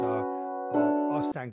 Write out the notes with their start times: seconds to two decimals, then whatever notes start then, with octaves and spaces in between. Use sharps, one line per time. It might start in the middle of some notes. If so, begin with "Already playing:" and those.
Already playing: C#4 F#4 B4
0.74 D4 A4 C#5 E5